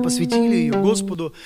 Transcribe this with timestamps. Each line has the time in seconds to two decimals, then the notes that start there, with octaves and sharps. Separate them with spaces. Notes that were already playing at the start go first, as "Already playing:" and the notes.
Already playing: B3
0.32 A#3
0.72 G3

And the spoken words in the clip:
посвятили ее Господу,